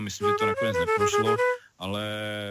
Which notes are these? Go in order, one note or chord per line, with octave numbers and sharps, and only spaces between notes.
G#4
A4
C#5
B4
A4
G#4
G#4
G#4
B4